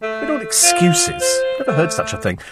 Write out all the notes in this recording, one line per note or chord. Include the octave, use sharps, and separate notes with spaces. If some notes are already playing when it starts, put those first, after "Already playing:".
A3
F4
C5
A3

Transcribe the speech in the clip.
We don't excuses. Never heard such a thing.